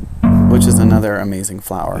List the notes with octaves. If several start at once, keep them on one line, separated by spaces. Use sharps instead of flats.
G1 F#3 A#3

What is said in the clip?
which is another amazing flower.